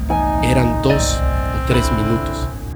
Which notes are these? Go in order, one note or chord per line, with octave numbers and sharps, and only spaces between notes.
E2 D#4 G#5
C2 C4 D5 D#5
D3 E4 B5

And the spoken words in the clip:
Eran dos o tres minutos